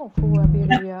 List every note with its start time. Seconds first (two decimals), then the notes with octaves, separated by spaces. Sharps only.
0.17 D#3
0.44 F3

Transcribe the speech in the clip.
Of hoe hebben jullie ja.